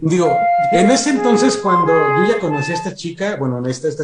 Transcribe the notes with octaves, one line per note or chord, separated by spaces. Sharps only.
F5
G#4
C6
G#4
A5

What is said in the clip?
Digo, en ese entonces cuando yo ya conocí a esta chica, bueno, en esta, esta